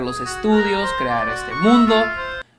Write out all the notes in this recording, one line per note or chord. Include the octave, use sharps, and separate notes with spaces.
G#4
F#4
A#4
C5
D5
F#4
C#6
E5
F4
C5